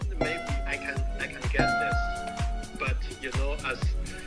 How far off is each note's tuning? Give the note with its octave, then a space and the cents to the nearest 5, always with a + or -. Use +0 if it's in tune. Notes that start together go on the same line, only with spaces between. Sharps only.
F5 -40
F5 +0